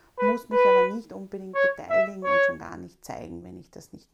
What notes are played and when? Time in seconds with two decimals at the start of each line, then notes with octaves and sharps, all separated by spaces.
0.18 B4
0.52 B4
1.55 C#5
1.90 E5
2.24 C#5